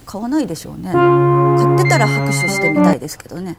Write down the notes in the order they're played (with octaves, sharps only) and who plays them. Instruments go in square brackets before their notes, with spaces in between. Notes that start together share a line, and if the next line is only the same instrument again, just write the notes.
[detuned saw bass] C#3 [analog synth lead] F4
[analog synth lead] C7
[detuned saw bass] G3
[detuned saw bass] F#3 [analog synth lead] D4